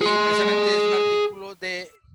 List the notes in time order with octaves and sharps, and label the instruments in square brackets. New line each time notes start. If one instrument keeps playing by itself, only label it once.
[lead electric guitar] G#4 C6